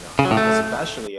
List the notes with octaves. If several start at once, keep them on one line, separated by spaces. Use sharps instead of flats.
C#3
F#3
A2
A3